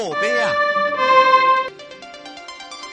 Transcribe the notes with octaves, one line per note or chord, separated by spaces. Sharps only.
D5
C5